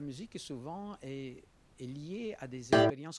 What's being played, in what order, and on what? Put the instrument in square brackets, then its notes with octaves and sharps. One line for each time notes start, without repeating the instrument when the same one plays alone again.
[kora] A2 [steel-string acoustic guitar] G4 D5 F5